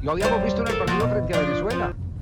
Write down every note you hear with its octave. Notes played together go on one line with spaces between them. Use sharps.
F#2 G3 C5
A#3 A4
F3 A#3 F#4
B2
F3 D4
F3